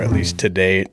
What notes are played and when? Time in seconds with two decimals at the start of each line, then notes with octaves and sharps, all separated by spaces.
0.01 A2
0.06 A#2
0.12 F2